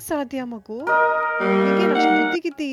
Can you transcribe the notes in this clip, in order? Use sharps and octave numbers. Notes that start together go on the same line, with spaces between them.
A#4 D#5
G3 A#3
D#4 F#5